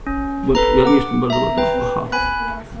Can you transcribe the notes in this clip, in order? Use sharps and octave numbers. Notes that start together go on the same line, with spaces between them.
C#4
A4 B4 A#5
F#5 D6
E5 A#5
B4 G5
G#5 B5 F#6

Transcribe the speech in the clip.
Bo ja nie jestem bardzo... Aha.